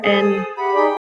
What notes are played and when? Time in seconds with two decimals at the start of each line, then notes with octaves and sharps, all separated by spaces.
0.01 G#4 A4 C5 D#6
0.57 G4 E5 F#5 B5
0.74 D#4 G#4 D5 G5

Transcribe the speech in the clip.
En